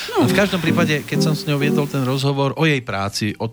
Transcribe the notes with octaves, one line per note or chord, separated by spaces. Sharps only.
G3 C4 F#4
A2 G3 A#3 D4
D#3 G3 C4 G4
G3 A#3 F#4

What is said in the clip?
No. A v každom prípade, keď som s ňou viedol ten rozhovor o jej práci, o